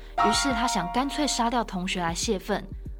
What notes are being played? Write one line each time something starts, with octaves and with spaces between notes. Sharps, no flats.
F5 G5 A#5 C#6 E6 F6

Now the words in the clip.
于是他想干脆杀掉同学来泄愤，